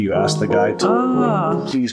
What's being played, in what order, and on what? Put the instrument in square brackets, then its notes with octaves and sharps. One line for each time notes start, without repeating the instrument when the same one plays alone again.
[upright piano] D#3 G#3 D#4 F#4
F3 C4 F4 A#4
F#3 C4 F#4 A#4
D#3 G#3 C#4 F#4
C#3 F3 G#3